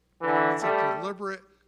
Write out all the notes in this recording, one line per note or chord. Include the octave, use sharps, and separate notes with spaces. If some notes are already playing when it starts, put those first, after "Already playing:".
D3 E3
G3 A3